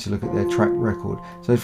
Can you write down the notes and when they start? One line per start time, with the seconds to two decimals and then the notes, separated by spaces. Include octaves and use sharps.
0.23 F3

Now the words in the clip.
to look at their track record. So it's